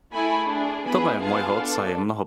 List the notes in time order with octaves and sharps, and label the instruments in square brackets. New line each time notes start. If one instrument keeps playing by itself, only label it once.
[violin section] A3 E4 G#4 G#5 B5
D4 G#4
B3 E4 G#4 G#5 B5
B3 F4 G#4 F5 A5
D4 A4